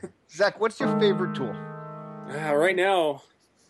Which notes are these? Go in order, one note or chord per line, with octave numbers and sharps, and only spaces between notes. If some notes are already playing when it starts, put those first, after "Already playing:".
D#3 G#3 A3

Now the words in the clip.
Zac, what's your favorite tool? Ah, right now,